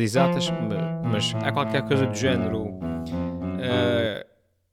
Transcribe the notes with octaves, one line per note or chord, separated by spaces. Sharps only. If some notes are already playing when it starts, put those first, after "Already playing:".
F3
E3
E3
A#2
A2
A2
G#2
F#2
E2
F2
F#2
G2